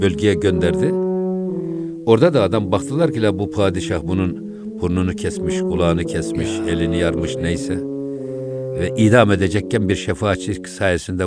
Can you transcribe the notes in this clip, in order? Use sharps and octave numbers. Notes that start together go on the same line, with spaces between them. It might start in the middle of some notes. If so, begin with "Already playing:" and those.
Already playing: G#3
F#3
E3
E3
C#3
D#3
D#3
E3
E3
G#3
A3
G#3
F#3
E3
A2
C3
C#3
C3
G#2
F#2
F#2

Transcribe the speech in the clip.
bölgeye gönderdi. Orada da adam baktılar ki la bu padişah bunun burnunu kesmiş, kulağını kesmiş, Ya. elini yarmış neyse. Ve idam edecekken bir şefaatçi sayesinde